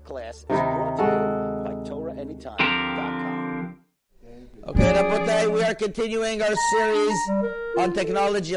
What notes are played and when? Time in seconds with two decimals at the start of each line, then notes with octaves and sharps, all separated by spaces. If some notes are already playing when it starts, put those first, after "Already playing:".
0.50 C3 D#3 D#4 E4
0.99 G#3 F#4 A4
2.59 D3 F3 C4 G4 A#4
4.75 F3 C#4 G#4 D5
6.57 A#5
6.94 D4
7.10 A#5
7.27 G3
7.42 A#4
7.75 F4
7.98 A4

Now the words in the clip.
class is brought to you by TorahAnytime.com. Okay, Rabotai, we are continuing our series on technology